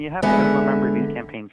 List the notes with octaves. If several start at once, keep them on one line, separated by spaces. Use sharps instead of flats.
D3 G#3 B3 E5 F#5